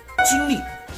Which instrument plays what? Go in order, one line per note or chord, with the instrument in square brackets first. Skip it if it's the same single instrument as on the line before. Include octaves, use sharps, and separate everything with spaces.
[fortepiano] F#5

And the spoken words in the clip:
精力